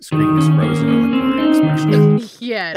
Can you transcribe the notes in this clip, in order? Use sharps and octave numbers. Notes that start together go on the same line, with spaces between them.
D#3
C#4
A#3
C#4
C4
D#4
D#3
G#3